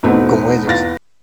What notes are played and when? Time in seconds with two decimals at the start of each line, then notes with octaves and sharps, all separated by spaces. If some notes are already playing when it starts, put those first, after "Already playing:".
0.03 E2 B2 A3 C4 D#4
0.67 E2 F4 A6 A#6